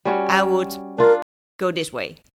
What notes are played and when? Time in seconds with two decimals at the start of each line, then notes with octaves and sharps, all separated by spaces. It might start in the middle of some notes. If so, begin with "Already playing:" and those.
0.05 G3 C#4 F#4
0.98 D4 F4 A#4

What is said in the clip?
I would go this way.